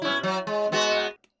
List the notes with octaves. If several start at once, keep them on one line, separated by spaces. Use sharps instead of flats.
C#4 E4
F#3
G#3
G#3 B3 F#4